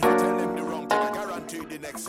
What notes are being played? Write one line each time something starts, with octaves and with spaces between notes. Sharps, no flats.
F#3 A#3 D4 F#4 A#4 D5
G#3